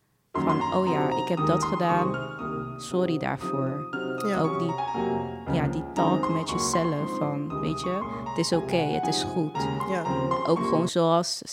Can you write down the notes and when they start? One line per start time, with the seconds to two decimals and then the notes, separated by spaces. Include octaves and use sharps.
0.34 F#2 D#3 F#3 A#3 C6
0.49 C6
0.61 A#5
0.86 C3 F#3 C4 D#4 A#5
1.12 A#5
1.37 D#2 D#3 G#3 D#6
1.63 C6
1.83 D#6
1.89 C2 C3 D#3 G#3 C4 C#6
2.14 F6
2.39 C2 C3 D#3 A#3 D#6
2.90 C3 F#3 C4 D#4
3.41 C3 F3 C4 D#4 D#6
3.66 D#6
3.92 C3 F#3 C4 D#4 F6
4.18 D#6
4.44 C3 F#3 C#4 C#6
4.69 A#5
4.78 G#5
4.88 A#5
4.94 F2 C3 F#3 A#3
5.46 C#2 C#3 F3 A#3
5.97 F#2 D#3 G#3 C4 D#4 A#5
6.23 C6
6.48 C#2 C#3 F#3 A#3 C#6
6.73 C6
6.99 G#2 F3 C4 D#4
7.50 C#2 C3 D#3 G#3 D#6
7.67 D#6
7.84 C#6
8.01 C2 A#2 G#3 C#4 C6
8.26 A#5
8.52 C2 C3 F3 G#3 G#5
8.71 G#5
8.78 F#5
8.93 F#5
9.03 C3 F3 G#3 D#4 G#5
9.54 D#2 C#3 G#3 A#5
9.80 C6
10.05 D#2 C#3 F3 C4 A#5
10.31 C6
10.56 C3 F3 A#3 C#6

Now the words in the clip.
Van, oh ja, ik heb dat gedaan. Sorry daarvoor. ja. Ook die, ja, die talk met jezelf van, weet je, het is oké, het is goed. ja. Ook gewoon zoals